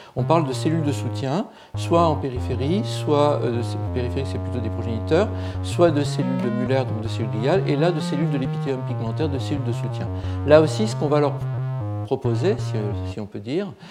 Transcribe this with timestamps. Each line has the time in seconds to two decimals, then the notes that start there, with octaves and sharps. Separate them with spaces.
0.18 C3
0.52 A#2
0.86 G#2
1.74 G#2
1.97 F#2
2.36 F2
2.53 F#2
2.70 A#2
3.54 G#2
3.87 F2
4.20 F#2
5.54 F#2
5.72 A#2
5.89 A#2
6.05 C#3
6.22 F#3
6.44 G#3
6.66 A#2
6.88 G#2
7.05 G#2
7.23 C3
7.39 C#3
7.55 C#3
7.78 D#3
8.00 F3
8.23 D#3
8.45 D#3
8.68 C3
8.90 A#2
9.06 A#2
9.24 F#2
9.36 A#2
9.40 G#2
9.57 A#2
9.73 C3
9.90 A#2
10.07 F#2
10.24 F#2
10.57 A#2
10.91 C3
11.08 C#3
11.25 C3
11.41 C3
11.54 A#2
11.58 C3
11.81 G#2
12.25 A#2
12.59 A#2
12.93 F#2